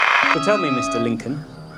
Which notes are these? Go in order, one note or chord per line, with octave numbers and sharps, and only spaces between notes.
C#4 E5 D#6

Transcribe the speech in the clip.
So tell me, Mr. Lincoln,